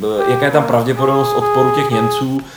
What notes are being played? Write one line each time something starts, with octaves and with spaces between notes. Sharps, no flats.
G4
A#3
G#4
G#4
G#4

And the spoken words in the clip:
jaká je tam pravděpodobnost odporu těch Němců,